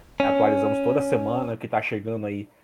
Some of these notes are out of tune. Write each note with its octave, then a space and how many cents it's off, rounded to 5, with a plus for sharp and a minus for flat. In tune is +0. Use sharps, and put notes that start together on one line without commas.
C#4 +5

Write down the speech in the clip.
Atualizamos toda semana que está chegando aí